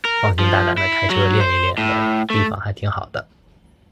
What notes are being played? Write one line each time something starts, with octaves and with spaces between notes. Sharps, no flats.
A#4
F3
E4
F#3
C5
A2
A3